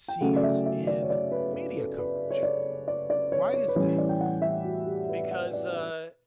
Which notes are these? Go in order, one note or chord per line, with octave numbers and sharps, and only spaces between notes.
G5
C#3 F#3 A3 C#4 F#5
D5
E5
E5
D5
C#5
D5
B4
B4
A4
B4
C#5
D5
D5
D5
C#5
C#5
B4
A2 E3 G3 C#4 C#5
D5
G5
F#5
E5
F#4
G4
B4
F#5
D5